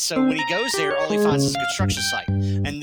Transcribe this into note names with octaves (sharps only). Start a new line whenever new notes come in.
C4
A#5
G4
C#5
G#3
C#3
F5
G2
G5
G2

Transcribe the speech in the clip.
so when he goes there, all he finds is a construction site. And